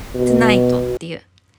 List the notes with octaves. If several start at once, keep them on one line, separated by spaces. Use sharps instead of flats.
B2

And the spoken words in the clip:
Tonight っていう